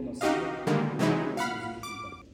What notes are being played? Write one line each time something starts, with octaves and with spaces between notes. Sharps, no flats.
D#4 F#4 G4 D#5 F5
D3 D#3 G3 G#3 A#3
C3 E3 F#3 G#3 D#4 E4
F5 F#5 B5 F6
D6